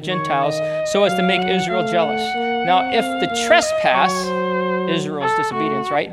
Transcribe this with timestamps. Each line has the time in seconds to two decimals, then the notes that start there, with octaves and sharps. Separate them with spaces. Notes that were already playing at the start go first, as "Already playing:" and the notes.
Already playing: D#3
0.11 C#5
0.43 D#5
1.07 F#3 F5
1.39 F#5
1.70 A3 F5
2.02 F#5
2.35 A#3
2.66 C4
2.98 C4 F5
3.30 A#3
3.62 D#5
3.94 F#3 C#5
4.26 C5
5.21 A4
5.52 A3 F#4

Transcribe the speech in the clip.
Gentiles so as to make Israel jealous. Now, if the trespass, Israel's disobedience, right,